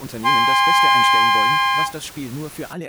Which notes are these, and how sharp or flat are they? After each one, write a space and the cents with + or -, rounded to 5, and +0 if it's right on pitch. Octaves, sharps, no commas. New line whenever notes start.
G#5 -45 C6 +5